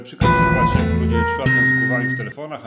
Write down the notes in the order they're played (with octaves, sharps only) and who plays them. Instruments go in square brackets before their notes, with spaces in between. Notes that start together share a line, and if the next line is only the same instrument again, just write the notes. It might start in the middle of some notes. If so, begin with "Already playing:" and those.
[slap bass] D#1 A1 F3 [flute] B4
[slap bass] E2 A3
[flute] A#4
[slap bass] C3 [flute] A#6